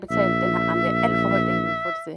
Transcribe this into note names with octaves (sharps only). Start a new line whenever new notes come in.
A#1 E5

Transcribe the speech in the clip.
betale, den her rente er alt for høj, den kan vi få det til